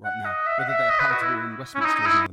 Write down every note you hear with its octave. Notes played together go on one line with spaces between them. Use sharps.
F#5
D#5
E5
F#5
E5
D#5
B4
F#4
E4
C#4
E4
D#4
D#4
E4